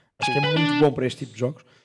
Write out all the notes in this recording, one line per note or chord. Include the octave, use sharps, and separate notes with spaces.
G#5
B4
D4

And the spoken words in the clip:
Acho que é muito bom para este tipo de jogos.